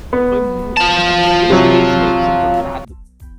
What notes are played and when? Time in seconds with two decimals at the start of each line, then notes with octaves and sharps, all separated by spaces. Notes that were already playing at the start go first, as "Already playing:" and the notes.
0.13 B3
0.77 F4 A5
1.50 C3 F#3